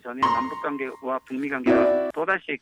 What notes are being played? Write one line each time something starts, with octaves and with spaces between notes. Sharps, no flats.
A#5 C6 C#6
C4 E4 F#4 D5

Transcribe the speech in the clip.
전에 남북 관계와 북미 관계가 또다시